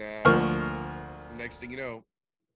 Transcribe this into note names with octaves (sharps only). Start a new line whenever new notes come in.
D2 F3 A#3 A#4 C#6 F6